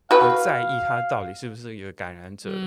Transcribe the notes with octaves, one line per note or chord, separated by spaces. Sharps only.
F#4 B4 F5